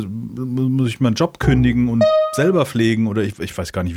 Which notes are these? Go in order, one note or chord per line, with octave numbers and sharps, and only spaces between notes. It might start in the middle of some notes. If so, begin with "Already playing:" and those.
B1
D#5